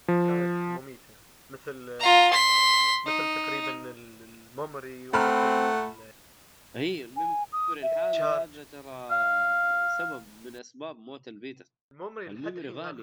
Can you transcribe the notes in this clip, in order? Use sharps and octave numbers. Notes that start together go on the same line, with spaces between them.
F3
F4 A#5
C6 B6
D#4
A3 C4 F#5 A#5 B5 F6
G#5
D#6
E5
F5